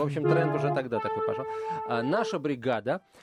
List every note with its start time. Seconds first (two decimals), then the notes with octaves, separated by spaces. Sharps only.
0.23 D3 E4 F4 G#4
0.94 A4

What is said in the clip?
общем, тренд уже тогда такой пошел. А, наша бригада